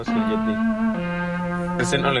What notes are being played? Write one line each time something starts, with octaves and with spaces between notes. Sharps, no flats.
A#3
A3
F3